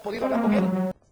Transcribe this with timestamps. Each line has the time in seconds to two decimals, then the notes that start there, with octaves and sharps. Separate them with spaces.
0.21 C4
0.34 A#3
0.46 G#3
0.58 F#3
0.72 F#3